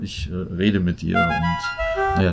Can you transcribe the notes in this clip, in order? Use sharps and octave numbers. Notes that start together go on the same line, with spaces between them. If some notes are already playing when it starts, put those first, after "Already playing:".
F5
G#5
B5
F6
E5
G4